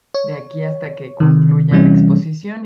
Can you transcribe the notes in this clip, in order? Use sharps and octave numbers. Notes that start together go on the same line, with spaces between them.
C#5
C3 D#3
C3 E3 G3 C#4